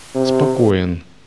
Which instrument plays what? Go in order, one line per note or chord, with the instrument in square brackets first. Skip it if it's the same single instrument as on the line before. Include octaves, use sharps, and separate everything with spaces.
[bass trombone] C3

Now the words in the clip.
спокоен,